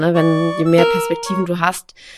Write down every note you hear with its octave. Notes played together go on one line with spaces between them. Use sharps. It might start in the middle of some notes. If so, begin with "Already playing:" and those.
D5 C#6
E6
A#4
C#5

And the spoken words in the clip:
Ne? Wenn je mehr Perspektiven du hast,